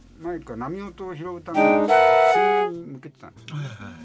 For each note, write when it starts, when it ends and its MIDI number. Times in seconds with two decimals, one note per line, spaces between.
1.55 1.85 56
1.55 1.85 62
1.55 1.85 63
1.55 1.75 79
1.89 2.31 70
1.89 2.31 71
1.89 2.29 76
1.89 2.59 78
1.89 2.31 81
2.34 2.65 68
2.34 2.65 80